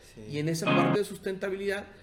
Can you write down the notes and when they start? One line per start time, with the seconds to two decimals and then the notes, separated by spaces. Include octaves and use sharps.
0.66 E2 C#3 F3 G#3 D#5